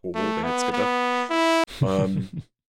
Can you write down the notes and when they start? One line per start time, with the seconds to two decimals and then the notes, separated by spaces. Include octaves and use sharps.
0.15 A3
0.43 B3
0.72 B3
1.30 E4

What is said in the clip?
Hoho, wer hätte es gedacht? ähm,